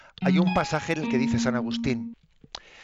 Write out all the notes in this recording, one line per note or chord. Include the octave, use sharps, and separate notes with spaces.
F#3
G#5
A#3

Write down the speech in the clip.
Hay un pasaje en el que dice San Agustín,